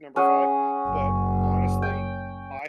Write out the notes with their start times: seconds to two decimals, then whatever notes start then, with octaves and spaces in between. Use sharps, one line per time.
0.16 C#4 G#4 F#5
0.88 F#1
1.82 G5